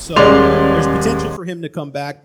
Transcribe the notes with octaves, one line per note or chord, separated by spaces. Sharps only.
D#1 G#3 C#4 D5 C6 F7